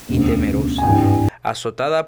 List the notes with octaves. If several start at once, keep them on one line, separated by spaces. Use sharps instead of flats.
E1 D2 C#3
E1 D2 C#3
G#5
G#1 G2 E3 G5
G#5